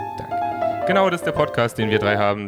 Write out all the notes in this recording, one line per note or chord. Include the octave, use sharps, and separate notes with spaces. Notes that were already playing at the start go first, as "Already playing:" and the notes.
Already playing: G#5 A5
F5
G#5
F5
E5
F5
D5
C5
D5
C5
A4
G#4
F4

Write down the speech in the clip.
Dank. Genau, das ist der Podcast, den wir drei haben.